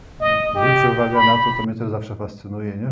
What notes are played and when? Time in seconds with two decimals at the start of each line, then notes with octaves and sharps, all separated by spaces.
0.21 D#5
0.55 G4
1.14 B5